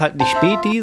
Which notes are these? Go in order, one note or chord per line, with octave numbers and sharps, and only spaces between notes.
C5 A5
E5
F4